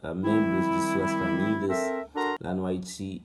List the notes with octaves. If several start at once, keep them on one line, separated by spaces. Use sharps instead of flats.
D#3 G3 C4 E4
C4 A4 A#4 E5
D4 F#4 A4 A#4 A#5 C6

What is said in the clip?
membros de suas famílias lá no Haiti.